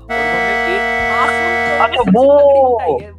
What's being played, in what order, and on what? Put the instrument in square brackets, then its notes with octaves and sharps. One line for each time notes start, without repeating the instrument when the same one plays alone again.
[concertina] A#3 E5 F#5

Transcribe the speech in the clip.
और वो हमें एट हाँ सुन तो। अच्छा वो